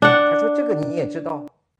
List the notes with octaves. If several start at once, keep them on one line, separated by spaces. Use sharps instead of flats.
D4 F#5